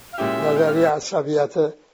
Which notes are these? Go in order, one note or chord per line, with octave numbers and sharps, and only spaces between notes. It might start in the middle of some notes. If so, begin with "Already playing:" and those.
F5
A#2 G#3 C#4 E4 G4 E5
G5
F5
E5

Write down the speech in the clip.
نظریه عصبیت